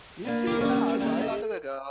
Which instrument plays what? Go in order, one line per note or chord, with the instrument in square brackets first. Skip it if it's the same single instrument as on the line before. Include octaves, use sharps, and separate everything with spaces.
[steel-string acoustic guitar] A#3 D4 B4
[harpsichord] G4 A#4
[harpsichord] G3 C#4 [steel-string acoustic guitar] A#3
[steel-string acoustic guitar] E2 A#3 G4
D#5 E5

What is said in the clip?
E sim, a gente ah, vai. legal, tá legal.